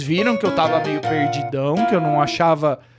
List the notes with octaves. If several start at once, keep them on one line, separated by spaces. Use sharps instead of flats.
C#5
C#4 E4
B2 D#3 F4
G4 D#5 G#5
A#2 F4 F#5
A#3 E4 F4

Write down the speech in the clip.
viram que eu tava meio perdidão, que eu não achava